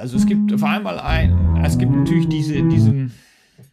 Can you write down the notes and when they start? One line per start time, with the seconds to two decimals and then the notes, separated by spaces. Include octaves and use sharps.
0.15 G#3
1.08 B1
1.20 F2
1.40 E2
1.72 B2
1.86 C#3
2.02 E3
2.25 D#3
2.55 E3
2.73 A2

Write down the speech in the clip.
Also es gibt vor allem mal ein, es gibt natürlich diese, diesen,